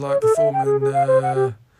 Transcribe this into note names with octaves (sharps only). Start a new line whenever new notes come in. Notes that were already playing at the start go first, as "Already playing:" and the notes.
C#5
A4
E5
G5
G#4
G#4
F5
C5
F#5
G4